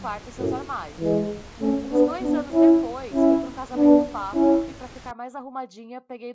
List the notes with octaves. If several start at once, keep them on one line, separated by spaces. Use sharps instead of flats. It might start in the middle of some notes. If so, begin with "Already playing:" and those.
F#2 A2
E3 G#3
A3 C#4
B3 D4
B3 D4
C#4 E4
C#4 E4
B3 D4
C#4 E4